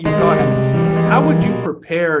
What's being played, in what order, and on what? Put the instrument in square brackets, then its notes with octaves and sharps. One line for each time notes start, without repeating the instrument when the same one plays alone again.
[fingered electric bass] D#3 [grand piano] G#3
[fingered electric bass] D#3 [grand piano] G3
[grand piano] G#3
[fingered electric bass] C3
C3
[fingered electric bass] E3 [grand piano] G3
[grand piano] G3
[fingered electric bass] E3
[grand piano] G#3
[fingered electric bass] E3 [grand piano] A#3
[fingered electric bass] E3
B2